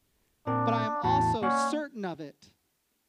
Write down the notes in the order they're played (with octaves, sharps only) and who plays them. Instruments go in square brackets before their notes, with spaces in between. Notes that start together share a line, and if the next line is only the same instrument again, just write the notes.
[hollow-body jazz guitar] A#2 C4 A#4 [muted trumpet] D4
[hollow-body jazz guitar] E2 A2 F#4 [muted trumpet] A5
[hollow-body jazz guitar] A#3 D5 F#5 [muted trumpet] C#4